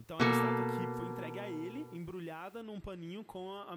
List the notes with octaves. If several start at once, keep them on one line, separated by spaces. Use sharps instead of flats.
B2 A#3 A4